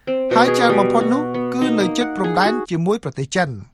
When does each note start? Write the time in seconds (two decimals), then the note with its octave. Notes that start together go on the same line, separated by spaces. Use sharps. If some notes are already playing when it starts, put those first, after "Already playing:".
0.07 C4
0.31 B2
0.48 G#4
0.69 G3
1.01 F#4
1.34 B3
1.61 D#4
1.80 A#3
2.01 F#5
2.24 G#4
2.45 F#4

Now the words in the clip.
ហើយច្រើនបំផុតនោះគឺនៅជិតព្រំដែនជាមួយប្រទេសចិន